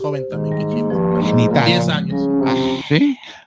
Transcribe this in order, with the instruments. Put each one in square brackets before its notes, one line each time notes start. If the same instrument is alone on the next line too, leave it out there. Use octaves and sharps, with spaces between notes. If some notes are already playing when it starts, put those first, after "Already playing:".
Already playing: [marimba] G4
C5
[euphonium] G#2 [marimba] D#3
[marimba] G3
A#3
[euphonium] G2 [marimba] F3
[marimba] A#3
[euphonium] G#2
[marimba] F4
[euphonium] A#2 [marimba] C#3
[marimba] F3
G#3
[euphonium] C#3 [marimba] G3
[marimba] C#4
[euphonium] C3
[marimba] F4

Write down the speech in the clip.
joven también que Chivas. eh, perdón. Ni tanto, 10 ni- años. Ah, Sí.